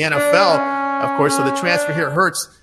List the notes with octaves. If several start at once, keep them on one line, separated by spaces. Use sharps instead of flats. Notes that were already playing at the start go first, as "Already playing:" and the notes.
D4
C#4
C#4
D4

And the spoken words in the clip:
NFL, of course. So the transfer here hurts.